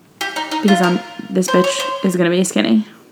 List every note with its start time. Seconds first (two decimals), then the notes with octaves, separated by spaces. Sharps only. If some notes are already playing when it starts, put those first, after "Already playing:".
0.21 G4
0.36 D#4
0.51 D#4
0.68 F4
0.84 A#4
1.48 C5
1.64 C#5
1.80 C5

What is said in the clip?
Because I'm this bitch is gonna be skinny.